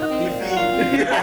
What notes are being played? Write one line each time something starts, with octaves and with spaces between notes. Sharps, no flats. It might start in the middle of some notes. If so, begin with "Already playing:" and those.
Already playing: D#3 D#4
C4
A#2
F#3
F#4
A#2 F4
C4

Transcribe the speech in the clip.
TV.